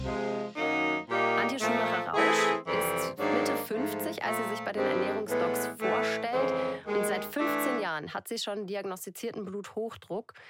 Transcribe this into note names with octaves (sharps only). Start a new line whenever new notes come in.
C3 F3 G#3
F#2 D#3 F#3 A#3 D#4
A#2 G3 A#3 D#4 G4
A#2 F3 A3
E3 A3 C4 E4 G#4
F2 C3 E3 G3 C4
G#2 D#3 F#3 A#3 D4
G#2 F3 A3
A#2 F3 A3
G2 D#3 G3 C4
A2 E3 G#3 B3
A2 E3 A3
F2 C#3 E3 G#3 C4
D#2 D#3 G#3
E3 A3 D4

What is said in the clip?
Antje Schumacher-Rausch ist Mitte 50, als sie sich bei den Ernährungsdocs vorstellt. Und seit 15 Jahren hat sie schon diagnostizierten Bluthochdruck.